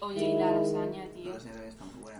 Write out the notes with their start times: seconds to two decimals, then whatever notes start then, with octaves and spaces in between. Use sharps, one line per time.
0.15 D#3 G#3 E4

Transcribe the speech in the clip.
oye, y la lasaña, tío. La también está muy buena,